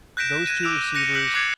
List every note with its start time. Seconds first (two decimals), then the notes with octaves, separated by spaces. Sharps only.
0.17 F#6 G6 A#6 B6 D7 E7
0.47 F#6 G#6 A#6 D#7
0.63 D6 E6 D7 F7
0.95 F#6 A#6 C#7 D#7 F7
1.15 F#6 G6 B6 F#7
1.34 D6 F#6 G#6 A6 C7 C#7